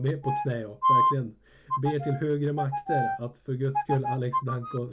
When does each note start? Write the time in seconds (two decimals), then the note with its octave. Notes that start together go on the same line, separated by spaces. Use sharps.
0.24 G#5
0.82 C6
1.70 C6
1.84 G#5
1.99 F5
2.57 G5
2.71 G#5
2.86 G5
3.74 G#5
3.89 G#5
4.04 G#5
4.32 C6
4.47 D6
4.62 D#6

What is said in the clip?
ner på knä och verkligen ber till högre makter att för guds skull Alex Blanco